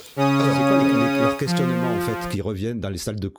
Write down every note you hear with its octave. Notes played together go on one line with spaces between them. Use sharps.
C#3 C#4 D#6
F3